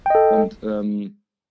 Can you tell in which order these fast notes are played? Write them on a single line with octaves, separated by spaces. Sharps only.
G5 D#5 A4